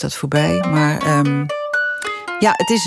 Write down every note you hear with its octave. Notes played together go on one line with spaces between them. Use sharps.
D5
C4
B5
C#4
B3
D5
F#6
G#4
F4
A5
A#5